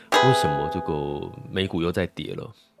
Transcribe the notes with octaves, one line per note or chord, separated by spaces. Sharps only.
C3 G#4 B4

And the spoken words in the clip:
为什么这个美股又在跌了？